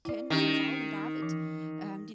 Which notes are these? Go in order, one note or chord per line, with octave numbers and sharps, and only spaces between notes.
E4 D5
D#3 C#4 G4
E3